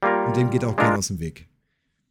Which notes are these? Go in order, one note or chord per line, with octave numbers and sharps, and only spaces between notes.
G3 A#3 F4 A#4
G#3 D4 F4 A#4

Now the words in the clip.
und dem geht auch gern aus dem Weg.